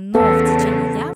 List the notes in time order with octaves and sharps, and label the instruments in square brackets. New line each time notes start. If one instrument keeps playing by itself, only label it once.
[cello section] E2 C#3 [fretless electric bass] B3 [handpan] A4